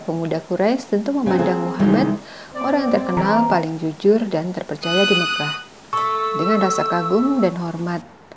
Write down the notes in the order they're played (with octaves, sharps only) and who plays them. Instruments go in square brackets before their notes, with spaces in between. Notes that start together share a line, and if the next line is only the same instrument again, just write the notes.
[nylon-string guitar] C#3 C4 F4 F#4
A#3 C4 G#4 A#4 F#5
C3 D#3 E3 G3 G#3
[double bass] C4 [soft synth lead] D5
[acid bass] E3 [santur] A#4
[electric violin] D#6 F#6
[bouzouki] A3 A4 [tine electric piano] C#6 [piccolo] E6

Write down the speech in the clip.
pemuda Quraisy tentu memandang Muhammad orang yang terkenal paling jujur dan terpercaya di Mekah dengan rasa kagum dan hormat.